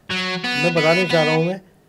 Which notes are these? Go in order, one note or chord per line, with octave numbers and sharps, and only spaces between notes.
F#3
B3
B3
B3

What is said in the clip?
میں بتانا چاہ رہا ہوں میں